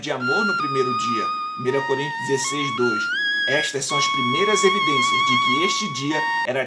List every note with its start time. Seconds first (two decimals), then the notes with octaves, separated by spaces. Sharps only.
0.22 F6
0.60 D#6
1.70 A#5
2.44 C#6
2.81 F6
3.17 G#6
3.91 C#6
6.12 A#5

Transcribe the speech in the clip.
de amor no primeiro dia, 1 Coríntios 16, 2. Estas são as primeiras evidências de que este dia era